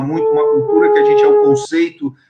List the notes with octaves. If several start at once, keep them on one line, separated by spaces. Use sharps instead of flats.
A4
G#4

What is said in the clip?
muito uma cultura que a gente é o conceito